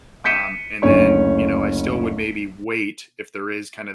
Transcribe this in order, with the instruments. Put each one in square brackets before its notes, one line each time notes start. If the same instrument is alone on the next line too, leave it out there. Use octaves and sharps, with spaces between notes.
[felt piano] G6 B6 C#7 D#7 E7
F#1 D2 C#4 C#5 C#6